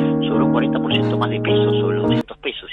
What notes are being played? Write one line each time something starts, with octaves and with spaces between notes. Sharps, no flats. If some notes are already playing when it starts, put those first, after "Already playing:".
Already playing: D#3 A#3 C#4
D#3 A#3 C#4
A#2 G#3 D#4
A#2 G#3 D#4
B2 A#3 D#4